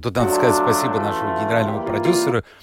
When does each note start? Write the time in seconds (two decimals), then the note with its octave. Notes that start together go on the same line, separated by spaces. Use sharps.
0.19 F#3 A3 D4 F4 F#4
0.94 E3 A3 C#4 F4
1.68 E3 G3 A#3 G4
1.86 F4
2.05 F4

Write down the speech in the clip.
Тут надо сказать спасибо нашему генеральному продюсеру